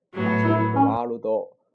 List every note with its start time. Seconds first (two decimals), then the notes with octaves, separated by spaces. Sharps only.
0.14 A2 F#3 B3
0.45 E4
0.76 C#4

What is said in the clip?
啊，所以那个 Valudo